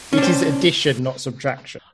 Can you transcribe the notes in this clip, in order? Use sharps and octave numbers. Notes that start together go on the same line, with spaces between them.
C#4 D4 C5